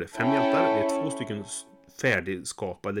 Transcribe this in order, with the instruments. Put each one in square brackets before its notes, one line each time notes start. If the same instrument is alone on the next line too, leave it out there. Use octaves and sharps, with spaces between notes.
[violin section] C#4 E4 A4 G5